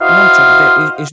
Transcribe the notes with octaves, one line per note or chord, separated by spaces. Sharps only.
E4 F#4 C5 D#5 F5